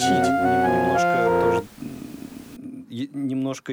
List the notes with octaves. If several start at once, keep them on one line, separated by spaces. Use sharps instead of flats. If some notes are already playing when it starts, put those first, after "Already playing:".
F#2 F#5
F5
F#2
F#5
F3 G#5
F3 F5
F2 A#4